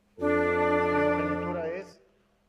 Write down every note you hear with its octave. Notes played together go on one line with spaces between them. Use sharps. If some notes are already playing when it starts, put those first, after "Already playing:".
F2 D4 A4